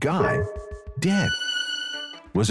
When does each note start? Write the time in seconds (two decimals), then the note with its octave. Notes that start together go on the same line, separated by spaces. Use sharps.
0.20 G#4 D#5
1.07 F#6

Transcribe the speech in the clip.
guy, dead? Was